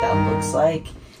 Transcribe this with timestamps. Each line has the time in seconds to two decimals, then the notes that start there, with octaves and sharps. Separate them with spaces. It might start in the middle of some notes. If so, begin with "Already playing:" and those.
Already playing: A#4
0.09 G2 D#3